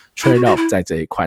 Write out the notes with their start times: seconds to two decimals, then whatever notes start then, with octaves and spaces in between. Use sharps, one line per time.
0.24 E4
0.35 F#4
0.46 F#4
0.57 E4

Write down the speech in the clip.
trade off 在这一块。